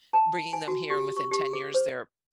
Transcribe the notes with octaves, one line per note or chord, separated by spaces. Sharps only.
A5
G#5
F#4
G4
C#6
G4
G#4
C5